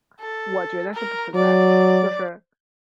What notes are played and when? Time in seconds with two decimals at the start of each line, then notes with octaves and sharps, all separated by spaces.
0.20 A4
0.94 A#4
1.35 F#3 D5